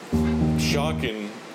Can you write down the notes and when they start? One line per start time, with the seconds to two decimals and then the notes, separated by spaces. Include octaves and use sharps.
0.12 D#2
0.41 D#3
0.70 D#3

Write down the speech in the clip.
shocking